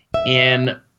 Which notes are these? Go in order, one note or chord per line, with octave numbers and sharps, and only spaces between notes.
E5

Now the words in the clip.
in